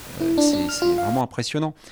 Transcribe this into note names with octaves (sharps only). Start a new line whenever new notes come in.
E4
D4
D4
F6
F4
F5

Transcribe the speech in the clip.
c'est vraiment impressionnant.